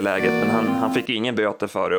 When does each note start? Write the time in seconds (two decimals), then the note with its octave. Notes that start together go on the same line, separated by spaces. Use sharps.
0.17 E3 A#3 F#4 D5
0.66 C4 F4